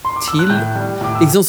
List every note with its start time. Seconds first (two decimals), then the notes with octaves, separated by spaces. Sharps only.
0.05 C6
0.16 D6
0.28 E6
0.39 F#6
0.50 A2 G6
0.75 G3
1.01 A2 D6
1.15 E6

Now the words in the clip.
til ikke sant,